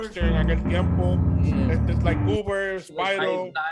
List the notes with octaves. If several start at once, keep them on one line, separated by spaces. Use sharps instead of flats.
B1 F3 G#3
D1 F2 G#3 C4
D2 A2 G3 A#3
E1 G#2 D4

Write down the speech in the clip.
Dexter en aquel tiempo, este Sly Cooper, Spyro,